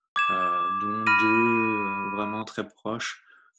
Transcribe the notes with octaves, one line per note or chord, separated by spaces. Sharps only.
D6 G#6 E7
B5 F6 A#6 D#7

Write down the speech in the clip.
dont deux vraiment très proches.